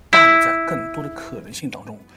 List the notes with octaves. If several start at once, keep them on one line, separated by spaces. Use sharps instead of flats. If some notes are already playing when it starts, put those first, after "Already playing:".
E4